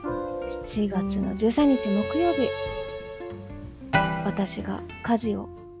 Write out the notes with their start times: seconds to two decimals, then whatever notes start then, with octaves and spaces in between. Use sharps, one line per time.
0.03 D4 F4 B4 C5
0.91 G3
1.60 A4 C#5
3.93 E3 G3 B4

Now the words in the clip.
7月の13日木曜日、私が家事を